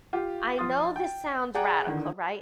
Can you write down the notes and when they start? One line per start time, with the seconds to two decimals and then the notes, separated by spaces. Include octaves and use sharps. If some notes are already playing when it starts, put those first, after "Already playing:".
0.13 F4 G4
0.58 F3 F4 C6 D#6 A6
0.96 G5
1.55 G#4 D5 F#5 G5 A#5
1.87 E2 D3 D#3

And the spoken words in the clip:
I know this sounds radical, right?